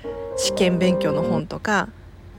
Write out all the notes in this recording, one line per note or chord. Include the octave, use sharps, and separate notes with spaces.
C#4 A#4
C5
G3
D#5
G3 C5
C5
A#2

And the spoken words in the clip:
う試験勉強の本とか